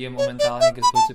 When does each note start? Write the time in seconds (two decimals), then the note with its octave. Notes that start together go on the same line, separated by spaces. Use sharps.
0.18 C#5
0.39 D5
0.60 E5
0.83 B5
0.95 A5